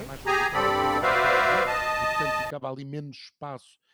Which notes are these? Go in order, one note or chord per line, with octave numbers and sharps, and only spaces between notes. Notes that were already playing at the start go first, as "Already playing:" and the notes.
G4 G#4 G#5 A#5
G2 G3 C4 A4 D5 B5
F#4 B4 C5 D5 E5 F5
D#5 A5